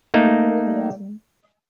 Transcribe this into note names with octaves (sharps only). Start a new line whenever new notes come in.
A3 A#3 D#4